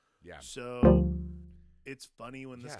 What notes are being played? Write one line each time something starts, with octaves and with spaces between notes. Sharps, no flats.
D2 F3 G3